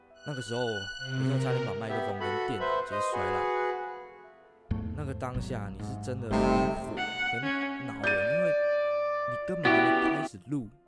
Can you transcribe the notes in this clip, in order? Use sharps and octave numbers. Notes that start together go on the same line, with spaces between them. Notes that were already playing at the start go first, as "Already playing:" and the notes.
F#6
C3
A#4
B3 G4 E5
F#4 A4 B5
B4 C5 E5
C5 D#5
F#4 G#4 B4
E2 G#2 A3
G#1 B2 F#3
G#2
F#1 C3 G3 A3 D#4
F#5
C#4
D5 G6 A6 D#7
B3 C#4 E4 F#4 G4 E5